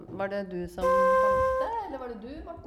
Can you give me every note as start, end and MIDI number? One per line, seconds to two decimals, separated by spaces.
0.82 1.63 72